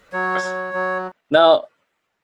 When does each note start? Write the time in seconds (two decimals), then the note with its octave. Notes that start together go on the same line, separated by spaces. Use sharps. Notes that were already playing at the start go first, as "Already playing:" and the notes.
0.13 F#3 C#5
0.43 F#3
0.74 F#3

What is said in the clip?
now,